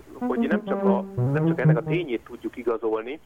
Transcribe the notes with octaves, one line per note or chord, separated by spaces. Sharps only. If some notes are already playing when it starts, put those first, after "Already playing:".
B3
A#3
G#3
G3
B2
C#3
D#3
E3
D#3
D#3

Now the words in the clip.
hogy nem, csak a, nem csak ennek a tényét tudjuk igazolni,